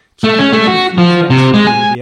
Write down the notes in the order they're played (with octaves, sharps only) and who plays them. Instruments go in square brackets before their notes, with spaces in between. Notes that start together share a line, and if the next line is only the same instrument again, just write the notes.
[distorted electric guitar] A3
C#4
A3
F#4
F3
C3
G#3
G#5